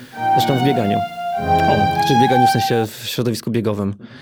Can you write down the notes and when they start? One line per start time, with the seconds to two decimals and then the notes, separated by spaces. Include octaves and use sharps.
0.14 A#2 F3 A#3 D#4 G5
0.45 F#5
0.75 F5
1.37 F2 C#3 E3 G#3 C4 G5
1.99 G#5
2.30 G5